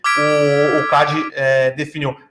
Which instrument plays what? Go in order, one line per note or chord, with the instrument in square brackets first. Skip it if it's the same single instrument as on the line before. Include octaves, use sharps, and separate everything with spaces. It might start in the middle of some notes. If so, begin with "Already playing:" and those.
[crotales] D6 E6 F6 G#6 B6 D7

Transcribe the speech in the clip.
o, o CAD é, definiu.